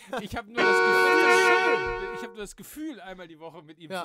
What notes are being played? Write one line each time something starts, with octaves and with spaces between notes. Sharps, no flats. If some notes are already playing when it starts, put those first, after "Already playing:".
F#4 A#4